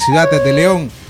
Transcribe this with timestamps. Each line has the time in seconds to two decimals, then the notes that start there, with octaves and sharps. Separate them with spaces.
0.01 A#5
0.12 G#5
0.23 C#5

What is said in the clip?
ciudad de León.